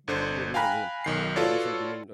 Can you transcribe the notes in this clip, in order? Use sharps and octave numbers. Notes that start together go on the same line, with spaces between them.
G1 D3 C5
F5 G5 G#5 A#5 B5 F#6
B1 D#3 C7
F4 F#4 A4 B4 C#5 D5